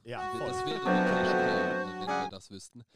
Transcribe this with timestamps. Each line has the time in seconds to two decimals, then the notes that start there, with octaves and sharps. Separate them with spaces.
0.16 F#4
0.86 F2 F#3 A3 B3 C4 D4 C5
2.07 C#3 D5 F#5 G#5